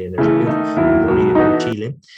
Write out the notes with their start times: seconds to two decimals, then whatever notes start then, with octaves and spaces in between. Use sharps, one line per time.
0.18 C#3 E3 A3 E4 G#4
0.47 D#3 A3 D#4
0.76 D#2 D#3 F#3 E4
1.07 C#2 B2 F#3
1.35 E3 B3 D#4 F#4 A4